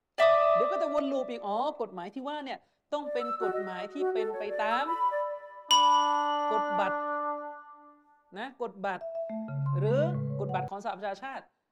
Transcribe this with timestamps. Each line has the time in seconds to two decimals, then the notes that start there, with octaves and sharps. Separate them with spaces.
0.18 D5 E5 D6 D#6
3.04 D5
3.21 E6
3.39 F#4
3.52 D#5
3.98 F#4
4.15 A4
4.32 C#5
4.49 D5
4.68 E6
4.86 B5
5.11 D5
5.71 D4 B5
9.01 E5
9.15 E5
9.30 A3
9.48 C#3
9.66 C6
9.87 G#3
9.98 B4
10.15 A2
10.30 C#5
10.49 F#5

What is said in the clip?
เดี๋ยวก็จะวนลูปอีกอ๋อกฎหมายที่ว่าเนี่ยต้องเป็นกฎหมายที่เป็นไปตามกฎบัตรนะกฎบัตรหรือกฎบัตรของสหประชาชาติ